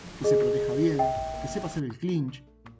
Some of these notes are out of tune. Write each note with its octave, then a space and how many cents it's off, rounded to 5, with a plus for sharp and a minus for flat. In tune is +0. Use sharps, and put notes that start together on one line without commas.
G#4 +0 D#5 -15
E5 -45 G5 +0